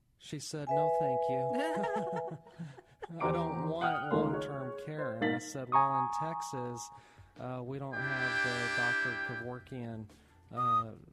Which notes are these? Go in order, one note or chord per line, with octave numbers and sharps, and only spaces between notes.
B4 E5 G#5
E2 G4 C5 A#5 D6 D7
F#5 G5 D#6 F6 F#6
C#2 D#3 A3 A#3 C6
G#4 C#5
C5
G#2 A#3 F5 A6 B6 F#7
G#5 A#5 C#6 D#6
D4 E4 G4 G5
D#6